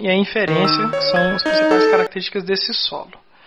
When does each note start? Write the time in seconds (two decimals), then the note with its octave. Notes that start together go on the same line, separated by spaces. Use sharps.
0.48 D#3
0.65 E6
0.93 C#5
1.16 G#6
1.46 D#4
1.71 A4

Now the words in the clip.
e a inferência, que são as principais características desse solo.